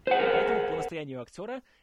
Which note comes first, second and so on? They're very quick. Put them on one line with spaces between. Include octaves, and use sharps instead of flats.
C5 F#5 G#4 A#4